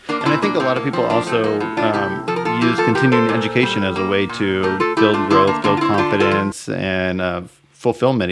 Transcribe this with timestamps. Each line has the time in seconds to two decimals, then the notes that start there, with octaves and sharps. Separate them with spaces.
0.09 A#3 D4
0.21 D4
0.26 A#2 C4 E4
0.42 A#3 D4
0.60 A2 C4
0.76 A#3
0.93 F3 C4
1.10 A#3 D4
1.27 A3 C4
1.44 A#3
1.60 A2
1.77 D4 F4
1.93 C3 E4 G4
2.28 F3 A4
2.36 A#4
2.45 F4 A4
2.61 A#3 E4 G4
2.78 F4 A4
2.95 C3 G4 A#4
3.12 A4 C5
3.29 A#2
3.63 G3
3.96 A#3
4.29 A#2
4.63 A3 G4 A#4
4.80 F4 A4
4.97 A3 E4 G4
5.14 D4 F4
5.30 D3 C4 E4
5.47 A#3 D4
5.64 D3 A#3 D4
5.77 F4
5.81 C4 E4
5.94 G4
5.98 D3 D4 F4
6.20 F4 A4
6.31 F3